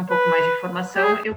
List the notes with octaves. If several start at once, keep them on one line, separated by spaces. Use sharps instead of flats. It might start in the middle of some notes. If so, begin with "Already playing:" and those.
B4
G4
G#4